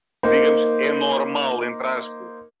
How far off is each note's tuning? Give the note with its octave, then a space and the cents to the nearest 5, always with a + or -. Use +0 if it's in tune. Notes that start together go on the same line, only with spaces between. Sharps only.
A#3 +0 D#4 +0 C5 -10